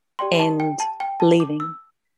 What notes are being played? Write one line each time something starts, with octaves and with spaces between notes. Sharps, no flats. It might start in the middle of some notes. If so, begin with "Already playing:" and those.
G4 D5 G5 C6
A5
G5
A5
G5
A5
D6
E6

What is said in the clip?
and leaving